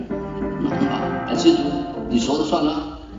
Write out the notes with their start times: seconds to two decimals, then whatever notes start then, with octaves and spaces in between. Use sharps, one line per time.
0.10 D#3 G3 D4
0.41 D#3 G3 D4
0.71 C2 A#2 F3 C4 G4
1.02 C2 A#2 F3 C4 G4
1.32 D2 D3 F3 C4 F4
1.63 D2 D3 F3 C4 F4
1.94 D3 A3 C4 F4 A#4
2.25 D3 A3 C4 F4 A#4
2.56 D#3 A#3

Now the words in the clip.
那很好，感谢主，你说了算了，